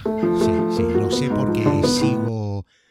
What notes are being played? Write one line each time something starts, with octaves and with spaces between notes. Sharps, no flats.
A3
F3
A3
F3
A#3
F#4
B3
G#2
F3
D3
B3
A2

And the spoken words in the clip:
Ya, sí, sí, lo sé porque sigo,